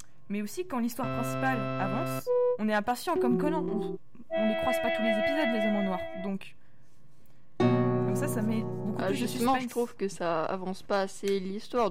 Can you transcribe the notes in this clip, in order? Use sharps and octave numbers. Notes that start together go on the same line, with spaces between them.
C3 E5
B4
F#4
F3
E4
G4
E4 E5 F#5
D#2 B2 F#3 F#4